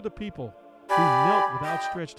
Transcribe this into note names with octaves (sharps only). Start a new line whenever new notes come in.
G4 D5 G#5 B5
D#5 G5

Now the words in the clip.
the people, who knelt with outstretched